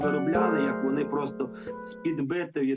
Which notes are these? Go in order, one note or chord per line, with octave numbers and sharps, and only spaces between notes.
F#3 D5 F#5
A3 G#4 A#4 C5
B4